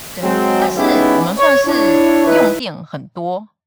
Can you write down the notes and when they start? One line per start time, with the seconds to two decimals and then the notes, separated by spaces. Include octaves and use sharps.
0.23 F#3 G#3 C4
0.76 G#3 B3 C#4 D#4 E4 G4
1.38 C#5
1.67 D4 E4 C#5
2.27 E3 D#4 E4 B4